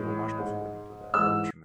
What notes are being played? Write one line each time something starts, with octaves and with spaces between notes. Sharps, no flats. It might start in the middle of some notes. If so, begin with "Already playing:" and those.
Already playing: A2 E3 G#3
G#2 G#3
G#2 E3 G#3 E6